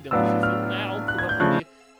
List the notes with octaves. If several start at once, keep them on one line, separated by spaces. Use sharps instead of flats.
A2 F#3 B3 D4 F4 E6
F6
F#6
G#6
G6
C#3 F3 A3 D4 F#6